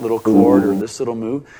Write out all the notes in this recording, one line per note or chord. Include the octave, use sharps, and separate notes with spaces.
A2
G2
G2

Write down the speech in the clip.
little chord or this little move.